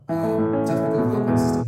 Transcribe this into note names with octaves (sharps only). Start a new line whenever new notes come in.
E3
A3
A2
C#4
E3
A3
B2
G#3
E2